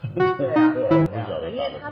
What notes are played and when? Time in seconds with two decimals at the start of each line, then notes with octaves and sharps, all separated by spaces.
0.20 F#4
0.56 D#4
0.90 D#3 E4